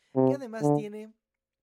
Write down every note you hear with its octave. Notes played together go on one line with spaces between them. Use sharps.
C3
D3